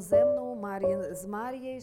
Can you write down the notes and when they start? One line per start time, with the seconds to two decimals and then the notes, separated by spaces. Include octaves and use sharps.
0.12 D5
0.83 C#5